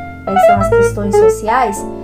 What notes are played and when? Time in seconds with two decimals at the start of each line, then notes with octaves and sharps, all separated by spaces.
0.36 F#5
0.43 E5
0.49 F5
0.61 E5
0.72 A#4
1.13 G#4
1.22 A4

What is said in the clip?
é, são as questões sociais,